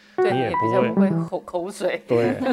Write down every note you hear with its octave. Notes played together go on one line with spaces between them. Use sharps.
F#4
G5
B5
A3
G3
E3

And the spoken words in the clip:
对你也不会不会口口水， 对